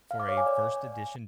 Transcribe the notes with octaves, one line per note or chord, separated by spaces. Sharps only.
F5
D6
C#5
G#5
D5